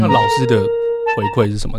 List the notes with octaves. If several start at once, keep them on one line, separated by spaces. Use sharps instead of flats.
B4 A#5
A#4
A4
A#4
A5
A#5